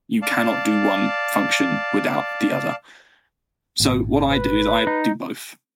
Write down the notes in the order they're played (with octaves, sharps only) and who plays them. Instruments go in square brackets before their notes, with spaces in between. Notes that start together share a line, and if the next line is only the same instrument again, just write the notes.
[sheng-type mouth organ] D5 F5 A5
[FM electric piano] G#1 A#2
[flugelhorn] B4
[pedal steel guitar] D#4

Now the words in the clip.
You cannot do one function without the other. So what I do is I do both.